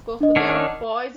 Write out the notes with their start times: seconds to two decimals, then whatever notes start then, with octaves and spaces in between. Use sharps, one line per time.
0.21 D4 D#5
0.36 D#3 C#4 D4 D#5 F#5